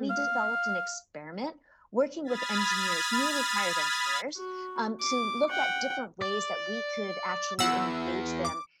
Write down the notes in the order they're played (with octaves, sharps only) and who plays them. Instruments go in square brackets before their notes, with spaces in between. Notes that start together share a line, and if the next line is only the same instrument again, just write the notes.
[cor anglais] F5
[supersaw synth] B5 D#6 F6 G#6 A6 B6
[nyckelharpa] F#4
D6
F#5 G5
[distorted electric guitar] D5
[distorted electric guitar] E2 [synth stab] F#5 E6
[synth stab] D6